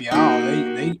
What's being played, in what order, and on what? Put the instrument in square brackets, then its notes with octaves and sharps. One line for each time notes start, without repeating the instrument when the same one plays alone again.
[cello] A#3 F#4 [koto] D#4 G4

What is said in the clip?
you out. They they